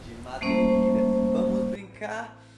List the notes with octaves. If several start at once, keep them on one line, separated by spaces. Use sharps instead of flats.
G3 A3 A#3 C#4 C5 E5